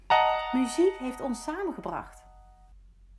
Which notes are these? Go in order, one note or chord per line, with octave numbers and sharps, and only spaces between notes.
D#5 F#5 A5 A#5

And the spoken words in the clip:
Muziek heeft ons samengebracht.